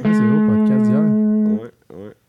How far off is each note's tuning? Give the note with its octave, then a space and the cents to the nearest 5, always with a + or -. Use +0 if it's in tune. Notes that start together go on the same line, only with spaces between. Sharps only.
G#3 +45